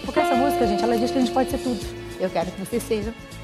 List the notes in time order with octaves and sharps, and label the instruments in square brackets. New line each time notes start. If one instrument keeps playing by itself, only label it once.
[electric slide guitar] F4 F5